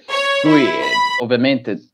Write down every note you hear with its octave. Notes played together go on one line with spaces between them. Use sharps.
C#5
E4
B5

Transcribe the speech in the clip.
Lui eh, ovviamente